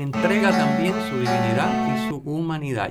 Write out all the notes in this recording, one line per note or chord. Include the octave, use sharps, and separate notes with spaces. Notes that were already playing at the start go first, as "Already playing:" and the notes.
A2 A3
G3 C#4 F#4
A2 A3
G3 C#4 F#4
B2 A3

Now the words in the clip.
entrega también su divinidad y su humanidad.